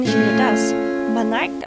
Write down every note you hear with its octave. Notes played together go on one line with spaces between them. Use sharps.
A3 C#4 F4